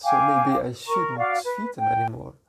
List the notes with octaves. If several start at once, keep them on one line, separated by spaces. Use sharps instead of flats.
F5 G5 G#5 D6
A#4 A#5 C#6
F#4 D5 F5
B4
G5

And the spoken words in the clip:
So maybe I shouldn't feed them anymore.